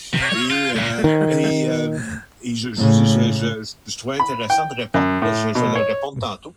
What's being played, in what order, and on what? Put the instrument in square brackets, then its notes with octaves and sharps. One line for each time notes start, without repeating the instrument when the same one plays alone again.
[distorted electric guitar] C3
C#5
F4
C#2 A#2
[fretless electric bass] D#3
[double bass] A2 C#3
[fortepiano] B5
G5
F#2
A2
B2
C#5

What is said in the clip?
Et, euh, et, et je, je, je, je, je, trouvais intéressant de répondre. Je, vais leur répondre tantôt.